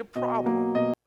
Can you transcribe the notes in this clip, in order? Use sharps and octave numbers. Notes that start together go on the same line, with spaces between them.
B2 D#5
F#3 A#3
B2 D#5